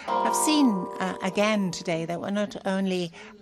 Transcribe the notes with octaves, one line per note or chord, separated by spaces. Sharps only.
F3 G3 A#3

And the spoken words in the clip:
have seen uh, again today that we're not only